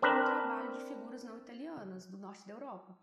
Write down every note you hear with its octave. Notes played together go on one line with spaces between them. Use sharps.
C4 D4 A#4 B4